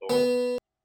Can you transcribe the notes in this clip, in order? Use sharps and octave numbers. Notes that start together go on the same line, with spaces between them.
B3